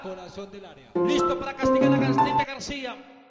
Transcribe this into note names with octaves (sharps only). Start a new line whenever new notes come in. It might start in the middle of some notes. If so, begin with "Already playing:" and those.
F3
E6
C4
C#3
C3
A5